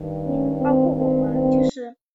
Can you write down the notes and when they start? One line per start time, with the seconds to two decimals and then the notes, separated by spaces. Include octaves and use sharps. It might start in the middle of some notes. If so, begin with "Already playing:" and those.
Already playing: G2 D#3
0.25 C#4
0.61 C4
0.96 C4
1.32 C4